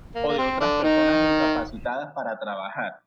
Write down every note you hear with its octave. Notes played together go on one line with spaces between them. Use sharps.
A#3
A#3
C4
D3 D4
D#3 D#4